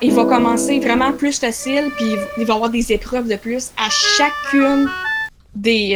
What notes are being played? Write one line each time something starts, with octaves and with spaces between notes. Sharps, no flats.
G#3 C4 C#4 E4 B4
D5
D5
G#4
D5
C#4
A4
F#4
A5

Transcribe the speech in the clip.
commencer vraiment plus facile, puis il va- y avoir des épreuves de plus à chacune des,